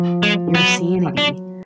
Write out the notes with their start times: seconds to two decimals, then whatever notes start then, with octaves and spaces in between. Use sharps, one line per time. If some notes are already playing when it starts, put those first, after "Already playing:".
Already playing: F3
0.23 G#3
0.48 F3
0.55 F#3 B3
1.17 D4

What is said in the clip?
Your sanity.